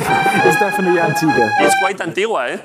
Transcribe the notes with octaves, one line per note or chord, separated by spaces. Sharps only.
D2 G5
C3 D#3 G#5
D#2
D3 G#3
D2 G#5
D3 G3 A#3 G5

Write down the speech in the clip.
it's definitely Antigua. it's quite antigua, eh?